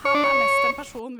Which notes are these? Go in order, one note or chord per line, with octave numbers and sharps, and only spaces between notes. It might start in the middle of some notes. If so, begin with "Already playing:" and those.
C#5
D4
C#5